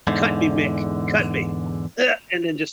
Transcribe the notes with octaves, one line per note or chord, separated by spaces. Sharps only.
E2 G#2 D3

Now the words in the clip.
Cut me, Mick. Cut me. And then just